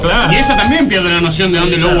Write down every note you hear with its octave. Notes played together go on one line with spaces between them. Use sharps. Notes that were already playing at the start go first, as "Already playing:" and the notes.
G#5